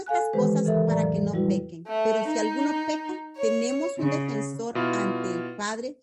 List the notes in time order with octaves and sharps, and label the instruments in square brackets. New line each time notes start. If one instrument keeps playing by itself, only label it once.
[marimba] A4 F5 G#5 F#6
D#3 E3 G#3 G4 B4 C5
C#3 E3 A4 A#4 E5
F2 A2 F#3 D5 A#5
F3
F3 G3 E4 F#4 B4
[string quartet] A3
D#4
C#5
C#3
[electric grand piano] B2 E4 F4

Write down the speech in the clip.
estas cosas para que no pequen, pero si alguno peca, tenemos un defensor ante el Padre,